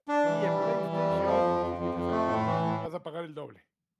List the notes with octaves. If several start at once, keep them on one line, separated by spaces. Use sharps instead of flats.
D4
E3
G3
E3
E3
G3
F2
F3
F2
F2
F2
F2
A3
A2
E3
A2